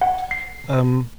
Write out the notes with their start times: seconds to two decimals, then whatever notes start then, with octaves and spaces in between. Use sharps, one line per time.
0.01 F#5
0.31 C7